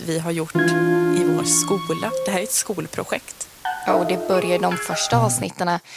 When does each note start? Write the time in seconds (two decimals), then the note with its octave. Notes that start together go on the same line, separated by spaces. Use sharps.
0.55 E3 D4 F4 G#6
1.43 C#6
2.10 C5
3.65 F#5 A5 F#6 G6
3.88 D#4 F4 A4 D#5 E5
4.32 G#4 C#6 D#7
4.71 E6 F#6 G#6 C7 D7
4.91 D#5 G5 F6
5.12 B2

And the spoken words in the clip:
vi har gjort i vår skola. Det här är ett skolprojekt. Ja, och det började de första avsnitten,